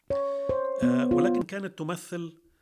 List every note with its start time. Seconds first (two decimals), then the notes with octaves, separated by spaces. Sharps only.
0.10 C#5
0.49 C5
0.82 B3
1.11 F4